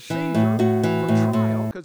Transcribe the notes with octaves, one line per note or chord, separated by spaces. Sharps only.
E3
A2
A2 F#4
E3
A2
A2